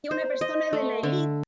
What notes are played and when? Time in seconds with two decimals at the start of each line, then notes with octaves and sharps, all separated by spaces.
0.11 C5
0.41 D#5
0.73 A3
1.03 D3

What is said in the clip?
que una persona de la élite